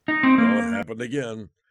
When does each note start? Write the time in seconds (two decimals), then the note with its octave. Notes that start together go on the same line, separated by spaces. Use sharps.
0.08 D#4
0.23 C4
0.38 A#3